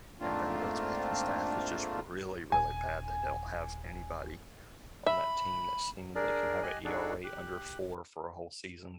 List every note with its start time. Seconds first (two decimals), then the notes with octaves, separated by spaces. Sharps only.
0.20 G#2 A3 A#3 C4 D4 F4
2.52 D#1 G#5
5.06 E5 B5
6.15 D4 G#4 A#4 D5
6.63 G4 D#5 G#5 F#6
6.85 D4 D#4 F#4 G#4 A4 D5
7.24 G4 F#6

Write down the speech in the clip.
And Vanderbilt's pitching staff is just really, really bad. They don't have anybody on that team that seemingly can have an ERA under four for a whole season